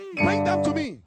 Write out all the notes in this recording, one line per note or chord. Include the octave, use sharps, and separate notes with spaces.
G2 D3 D5 C#7 D#7